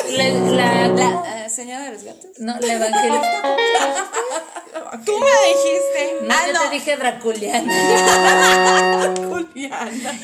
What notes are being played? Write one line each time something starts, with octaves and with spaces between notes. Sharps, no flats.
F2 B2 D3 D#3 F3 F#3
G#5
D4
F5
C#4
A#4
C#4
C#5
F#3 A#5